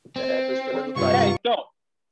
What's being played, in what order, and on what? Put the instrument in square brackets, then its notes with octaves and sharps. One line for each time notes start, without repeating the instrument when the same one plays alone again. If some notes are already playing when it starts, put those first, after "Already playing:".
[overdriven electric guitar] C4
[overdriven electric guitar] C#2 C3 [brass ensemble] G2 [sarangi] F4 [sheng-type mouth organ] C#6